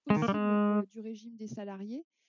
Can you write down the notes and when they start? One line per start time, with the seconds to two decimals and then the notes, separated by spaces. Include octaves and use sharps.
0.10 G#3
0.16 D#3
0.22 A#3
0.28 G3
0.34 G#3